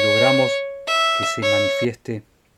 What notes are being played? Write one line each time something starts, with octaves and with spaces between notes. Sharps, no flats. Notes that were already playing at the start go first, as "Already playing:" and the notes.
Already playing: C#5
E5
C#5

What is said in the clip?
logramos que se manifieste